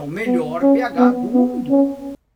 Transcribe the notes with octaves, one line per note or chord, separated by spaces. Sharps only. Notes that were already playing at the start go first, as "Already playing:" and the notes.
B3
C#4
B3
B3
C#4